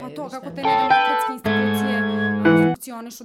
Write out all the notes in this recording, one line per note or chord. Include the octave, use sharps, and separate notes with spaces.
A4 C#5 G5
B4 G5
G#2 A3 G#6
E3 F#5